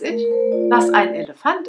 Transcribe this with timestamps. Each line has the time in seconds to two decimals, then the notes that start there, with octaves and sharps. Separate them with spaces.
0.09 A3 A#4
0.25 A#4
0.31 A3 C5
0.52 F4 D5
0.73 A3
0.94 A3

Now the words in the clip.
ich, was ein Elefant